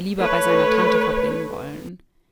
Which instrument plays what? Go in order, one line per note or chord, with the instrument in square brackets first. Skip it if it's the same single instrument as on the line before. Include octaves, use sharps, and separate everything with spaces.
[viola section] A3 B4 C#5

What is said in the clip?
lieber bei seiner Tante verbringen wollen.